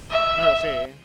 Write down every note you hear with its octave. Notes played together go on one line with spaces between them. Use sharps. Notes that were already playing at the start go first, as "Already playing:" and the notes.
E5